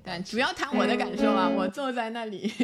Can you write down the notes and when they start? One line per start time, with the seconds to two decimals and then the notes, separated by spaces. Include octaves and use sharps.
0.72 G#3 B3
1.18 A3 C#4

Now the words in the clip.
但主要谈我的感受啊，我坐在那里